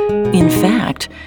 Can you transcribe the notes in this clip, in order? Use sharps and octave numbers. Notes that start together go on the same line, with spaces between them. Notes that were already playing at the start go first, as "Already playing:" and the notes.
Already playing: G#4
G#3
B2
B2 D#4
G#3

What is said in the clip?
In fact,